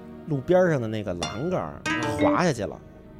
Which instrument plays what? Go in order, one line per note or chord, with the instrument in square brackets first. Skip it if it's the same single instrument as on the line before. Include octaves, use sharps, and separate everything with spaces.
[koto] F5
D#4 E4
D3
[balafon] D4 D5